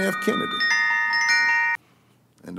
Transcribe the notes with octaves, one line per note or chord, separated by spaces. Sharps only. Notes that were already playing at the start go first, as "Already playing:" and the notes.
Already playing: F#6 A#6 D7
D#6
D#6
D#6
A#6
A#5 A6 C7
A#5
A#5 A#6
C7
F#6 A#6 D7
A#5